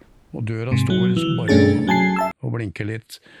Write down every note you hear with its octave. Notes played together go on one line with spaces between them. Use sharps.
G#2 C3
F#3
E3
G2 A3 C#4 D4 G#4 A6
F#3 G#5 A5 C7
E5 A5 E6